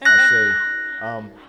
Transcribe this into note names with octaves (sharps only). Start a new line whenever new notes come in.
F#6 A#6